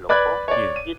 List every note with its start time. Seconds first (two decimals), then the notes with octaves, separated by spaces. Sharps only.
0.09 B4 D5 B5 F#6 G#6
0.48 C#5 D5
0.76 D#7